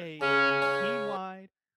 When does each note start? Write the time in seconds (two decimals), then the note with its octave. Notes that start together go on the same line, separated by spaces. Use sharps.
0.21 C#3 C#4
0.62 C#4